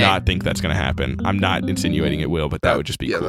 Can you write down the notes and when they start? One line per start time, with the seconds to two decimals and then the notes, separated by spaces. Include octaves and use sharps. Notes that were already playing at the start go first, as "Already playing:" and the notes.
Already playing: A#2 F#3 B3
0.12 A#2
0.33 G3
0.55 E2
0.76 E2
0.98 G3
1.20 G2 A#3
1.41 F#3 B3
1.62 G2 C4
1.84 F#3 D4
2.01 D#4
2.05 E3 D4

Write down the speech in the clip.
not think that's going to happen. I'm not insinuating it will, but that, would just be yeah, cool.